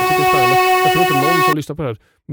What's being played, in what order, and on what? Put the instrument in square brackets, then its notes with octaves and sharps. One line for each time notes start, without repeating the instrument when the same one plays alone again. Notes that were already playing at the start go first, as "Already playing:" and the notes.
Already playing: [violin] F#4
F#4